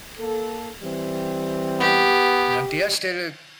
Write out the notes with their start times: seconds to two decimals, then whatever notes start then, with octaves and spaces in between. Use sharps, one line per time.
0.18 A#3 A4
0.83 E3 G3 C4
1.80 B3 G4